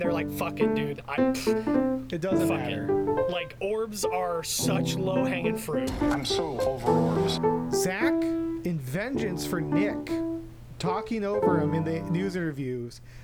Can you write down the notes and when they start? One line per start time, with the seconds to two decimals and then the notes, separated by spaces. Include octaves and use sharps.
0.04 G2 D3 D4
0.61 A3
1.18 C4
1.47 A3
1.67 D4
1.74 C4
2.31 G2 D3 E4
2.89 G4
3.07 A4
3.17 C5
4.03 A4
4.59 E2 C3 E3
5.16 C4
5.44 A3
5.73 C4
6.01 D4
6.30 G4
6.59 C5
6.87 E2 E3 A4
7.16 G4
7.43 A4
7.73 G4
8.01 E4
9.14 D2 D3
9.72 D4
9.90 D4
10.09 E4
10.86 A4
11.34 C5
11.42 G2 E3 A4